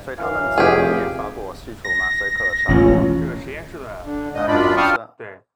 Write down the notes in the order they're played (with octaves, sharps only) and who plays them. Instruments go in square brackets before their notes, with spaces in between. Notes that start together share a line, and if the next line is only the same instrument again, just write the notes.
[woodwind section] F#2 E3 F5
[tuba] F1 [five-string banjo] G4 G#4
[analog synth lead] A#6
[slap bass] E1 A1 [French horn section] C#4 F4
[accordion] D3
G#2 D#5
F#2 D4 F4 D5 B5
F5 G5 A5 C#6 D#6 F6